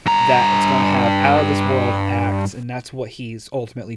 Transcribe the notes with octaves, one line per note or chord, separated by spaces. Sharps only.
G2 A#5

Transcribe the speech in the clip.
that it's going to have out of this world acts and that's what he's ultimately